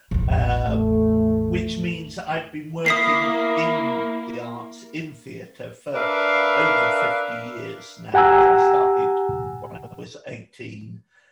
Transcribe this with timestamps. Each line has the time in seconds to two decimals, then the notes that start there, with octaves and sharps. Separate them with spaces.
0.11 A1 E2
0.67 A3
2.86 A#3 E4 D#6 B6 C7
5.95 D4 A#4 B4 D5 E5 F5
8.14 G4 F#5 G#5 A#5 E6